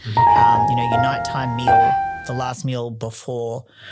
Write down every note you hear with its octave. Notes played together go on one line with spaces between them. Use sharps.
A#5
G#5
A#5
G#5
F5
G5